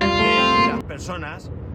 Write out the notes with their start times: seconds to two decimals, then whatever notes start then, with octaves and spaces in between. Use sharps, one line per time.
0.01 G3 F4
0.19 A3
0.37 C4
0.55 A#3